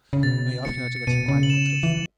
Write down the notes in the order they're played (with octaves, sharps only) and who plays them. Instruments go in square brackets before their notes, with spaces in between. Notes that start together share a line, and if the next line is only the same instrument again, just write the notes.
[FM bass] C#3
[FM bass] B2 [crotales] A6
[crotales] C#7
C#7
[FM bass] B2 [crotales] D#7
[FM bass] C#3
[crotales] F#7
E7
F#7
[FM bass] E3